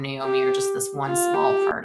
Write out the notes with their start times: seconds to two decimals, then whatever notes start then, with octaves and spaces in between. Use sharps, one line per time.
0.21 G4
1.05 F4
1.34 G4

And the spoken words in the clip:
Naomi are just this one small part